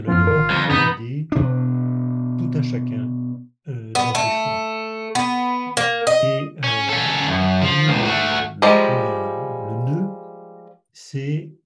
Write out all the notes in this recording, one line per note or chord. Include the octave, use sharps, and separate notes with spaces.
F#2 F3 B3 C#4 F4 F6
A1 D#3 A#4
F2 D3 G3
G#2 E3 B3 D#4
B2 D4
B3
A3
B3
A#3
D#5
C#4
C#4 A4
F#2
F3
C#2 A2
A3 F#4
F3 G3 G#3 G4 A#5